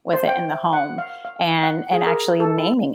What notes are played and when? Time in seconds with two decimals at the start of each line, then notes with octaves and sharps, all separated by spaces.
0.13 C5
0.28 G5
0.51 E5
0.73 F#5
0.98 F5
1.25 F5
1.63 F#5
1.93 G#4
2.07 A#4
2.40 A4
2.57 E4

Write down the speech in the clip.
with it in the home and and actually naming